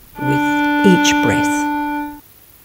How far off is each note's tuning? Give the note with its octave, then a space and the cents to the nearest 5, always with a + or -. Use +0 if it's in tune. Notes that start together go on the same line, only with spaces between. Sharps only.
D4 +0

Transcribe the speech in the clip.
with each breath.